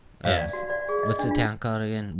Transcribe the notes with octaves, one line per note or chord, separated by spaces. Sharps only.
F5
D5
F#4
D5
G#4
D#5
D4
F4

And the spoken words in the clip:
of Yeah. what's the town called again?